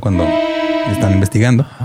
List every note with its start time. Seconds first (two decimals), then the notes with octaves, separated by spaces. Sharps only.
0.14 D#4 E4